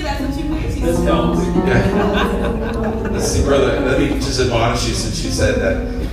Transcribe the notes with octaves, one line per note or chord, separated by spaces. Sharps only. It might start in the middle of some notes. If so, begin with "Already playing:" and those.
C4
C#4
B3
F3
E3
F3
F3
F#3
G3
G#3
A#3
A#3
A3
A#3
A3
G3
A#3
B3
C4
D4
C#4
C4
C4
B3
A#3
B3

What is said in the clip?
That's what you mean. She's This stronger helps. than you. Yeah. Let's see, brother, let me just admonish you since you said that.